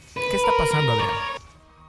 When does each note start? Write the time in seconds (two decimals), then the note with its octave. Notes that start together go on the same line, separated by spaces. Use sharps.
0.17 B4
0.44 A#4
0.71 A#4
0.99 C#5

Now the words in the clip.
¿Qué está pasando, Adrián?